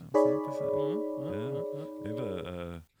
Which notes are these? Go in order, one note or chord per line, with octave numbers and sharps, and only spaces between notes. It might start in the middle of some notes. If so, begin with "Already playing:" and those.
D#4 G#4 C#5 D5 B5